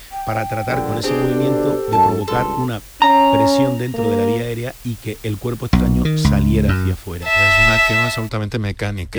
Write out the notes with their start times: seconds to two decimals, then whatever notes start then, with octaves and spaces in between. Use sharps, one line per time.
0.12 G5
0.67 A#1 G2 D3
1.04 B2 C4 D4 G4 G#4
1.35 A4
1.93 F#2 A5
2.28 C#2 G2 G3 A4 C6
3.02 C#4 A#5
3.94 A#3
5.73 B1
6.05 D#3
6.24 C#2
6.69 F#2
7.25 E5 A5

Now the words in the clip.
para tratar con ese movimiento de provocar una presión dentro de la vía aérea y que el cuerpo extraño saliera hacia afuera. O sea, es una acción absolutamente mecánica.